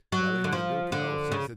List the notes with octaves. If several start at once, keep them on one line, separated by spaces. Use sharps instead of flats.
F#3
D3
F3
D3
C#3